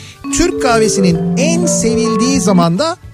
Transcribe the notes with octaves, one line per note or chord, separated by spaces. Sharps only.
C#4
A4
D#3
G4
B4
F3
A#3
D5
A4
C#6
F#3
B3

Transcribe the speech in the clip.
Türk kahvesinin en sevildiği zamanda